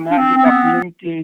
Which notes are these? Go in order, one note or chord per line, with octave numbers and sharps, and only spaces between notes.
D4
C4
C4
B3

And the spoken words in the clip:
medžiagą paimti,